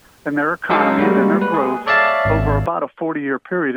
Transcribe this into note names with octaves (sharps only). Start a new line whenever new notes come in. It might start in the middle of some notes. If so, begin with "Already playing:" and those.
F#3 G#3 D#4 A4 A#4 F5
G3 G#3 A#3 F#4
B4
G#4
A4 C#5 D5 E5 F5 A5
G#1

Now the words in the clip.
and their economies and their growth over about a 40 year period.